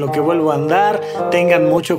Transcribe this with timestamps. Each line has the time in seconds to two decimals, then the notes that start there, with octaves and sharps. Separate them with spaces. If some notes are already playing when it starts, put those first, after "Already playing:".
0.07 D#3
1.15 F3 G3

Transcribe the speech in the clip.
lo que vuelvo a andar, tengan mucho